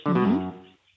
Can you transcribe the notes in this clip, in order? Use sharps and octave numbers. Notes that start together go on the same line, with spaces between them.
D3
B2
F#2